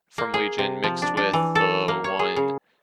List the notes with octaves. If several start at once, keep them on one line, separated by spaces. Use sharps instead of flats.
A#3
G#4
C3
F3
D4
D4
E3
A4
A#3
C#5
G#4
C#3